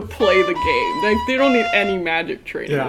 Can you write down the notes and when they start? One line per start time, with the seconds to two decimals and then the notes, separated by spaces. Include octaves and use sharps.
0.21 D5
0.56 B5
1.39 F5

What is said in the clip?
play the game. Like they don't need any magic training Yeah.